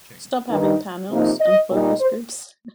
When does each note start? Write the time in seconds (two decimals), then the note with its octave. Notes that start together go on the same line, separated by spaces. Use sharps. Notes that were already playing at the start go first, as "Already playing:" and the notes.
0.50 G2 D#3 G3 D#4
1.10 C3 F3 A#3 D#4
1.40 D#5
1.71 A#2 G3 D#4
2.00 C5